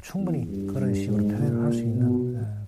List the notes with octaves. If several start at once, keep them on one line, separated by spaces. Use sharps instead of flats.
E2
G2
G2
G#2
A#2
B2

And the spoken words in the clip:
충분히 그런 식으로 표현을 할수 있는 어,